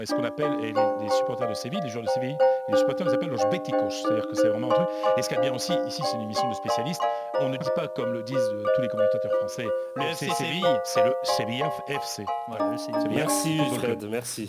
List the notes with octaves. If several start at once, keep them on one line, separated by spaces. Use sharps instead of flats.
D4 F4 G#4 D5
D4 F4 G#4 D5
G4 C5 G5 A#5
G4 C5 G5 A#5
G#4 D5 F5
G#4 D5 F5
C5 G5 A#5
C5 G5 A#5
D4 G#4 C5
D4 G#4 C5
D4 G4 C5 D#5 G5
D4 G4 C5 D#5 G5
D#4 G#4 C5
D#4 G#4 C5
G#4 C5 D#5 G#5 C6
G#4 C5 D#5 G#5 C6
D4 F4 G#4 C5 F5
D4 F4 G#4 C5 F5
G4 D5 G5 C6
G4 D5 G5 C6
A#4 D5 F5 G#5 C6
A#4 D5 F5 G#5 C6
F4 G#4 C5 D#5 A#5
F4 G#4 C5 D#5 A#5
F4 G#4 C5
F4 G#4 C5
G#4 C5 D#5
G#4 C5 D#5
F4 G#4 C5
F4 G#4 C5
A#4 F5 G#5 C6
A#4 F5 G#5 C6
G#4 C5 F5 A#5
G#4 C5 F5 A#5
G4 D5 F5 G#5 C6
G4 D5 F5 G#5 C6
A#4 F5 G#5 C6
A#4 F5 G#5 C6
D4 G#4 D#5 A#5
D4 G#4 D#5 A#5
D4 G4 D5 G#5
D4 G4 D5 G#5